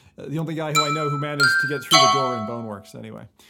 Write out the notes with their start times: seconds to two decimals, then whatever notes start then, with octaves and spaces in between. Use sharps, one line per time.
0.75 E6 D7
1.40 F6 G6
1.91 E5 F#5 C#6 E6 F#7 G7